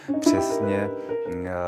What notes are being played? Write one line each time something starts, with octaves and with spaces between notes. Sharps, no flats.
C#4
D#4
E4
G4
A#4
B4
A#4
A#4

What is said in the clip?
přesně mm,